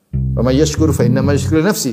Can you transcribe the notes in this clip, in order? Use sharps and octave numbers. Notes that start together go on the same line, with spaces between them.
C2 C3
D2
F2 A#2 D#3
B2 D#3 G#3
G1 F#2 C3 F#3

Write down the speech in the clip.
Wa may yashkur fa inna yashkuru nafsi.